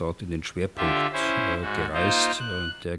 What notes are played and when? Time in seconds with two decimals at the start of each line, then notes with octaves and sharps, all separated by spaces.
0.77 D3 F4 G4 E5
1.13 C#4 E4 C5
1.61 G#2 F#4
1.93 A#3 D#4 F4 C5
2.40 F#6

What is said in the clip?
dort in den Schwerpunkt äh, gereist äh, der